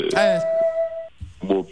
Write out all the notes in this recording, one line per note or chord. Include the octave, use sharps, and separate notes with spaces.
E5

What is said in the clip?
evet. Bu